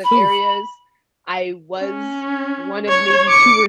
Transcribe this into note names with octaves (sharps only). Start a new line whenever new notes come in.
B5
C#4
C#5
D6 C#7